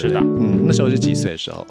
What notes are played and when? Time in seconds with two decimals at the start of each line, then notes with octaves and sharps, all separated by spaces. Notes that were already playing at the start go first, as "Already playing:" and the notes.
0.04 D#3 F#4
0.20 A3 D4
0.36 A#2
0.53 G3
0.58 A#3
0.70 A#2
0.86 A3
1.03 D3 D4